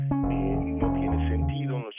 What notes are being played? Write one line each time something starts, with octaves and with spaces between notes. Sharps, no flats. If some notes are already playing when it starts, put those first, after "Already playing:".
Already playing: C#3
C#4
F1
D#2
F1 C#4
D#2
C#3